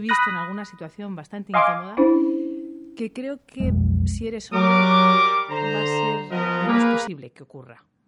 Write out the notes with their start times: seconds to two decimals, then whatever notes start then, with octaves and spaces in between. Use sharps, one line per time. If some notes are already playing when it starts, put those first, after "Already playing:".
0.09 B5 D#6 F#6 A#6
1.54 D#5 F5 G#5 C6 D6
1.97 C#4 D4 E4 C5
3.60 B1 F2 G#3
4.53 F#3 G3 A#4 D6
5.50 D3 C5 A#5
6.31 F3 B3 A#4 D#5
6.67 A#3 G#4 B4 A#5